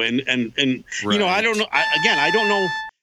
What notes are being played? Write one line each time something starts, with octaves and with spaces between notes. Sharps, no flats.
A5